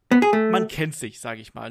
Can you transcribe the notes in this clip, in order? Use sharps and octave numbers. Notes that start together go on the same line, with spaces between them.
B3
G#4
A3